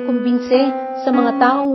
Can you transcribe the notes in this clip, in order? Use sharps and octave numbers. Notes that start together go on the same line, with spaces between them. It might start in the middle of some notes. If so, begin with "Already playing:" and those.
Already playing: B3
C4
C#4